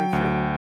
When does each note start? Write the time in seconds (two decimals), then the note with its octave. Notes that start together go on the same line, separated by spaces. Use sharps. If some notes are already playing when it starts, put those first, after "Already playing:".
Already playing: F#3 G5
0.13 D2